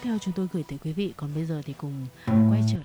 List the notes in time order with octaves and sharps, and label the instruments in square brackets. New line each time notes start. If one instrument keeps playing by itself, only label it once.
[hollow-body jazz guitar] A2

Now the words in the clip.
theo chúng tôi gửi tới quý vị. Còn bây giờ thì cùng quay trở